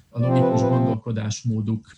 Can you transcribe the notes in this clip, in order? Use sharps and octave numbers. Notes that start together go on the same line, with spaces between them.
C3 F3 C4 D5
C5
B4
A4
B4
C5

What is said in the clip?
a logikus gondolkodásmóduk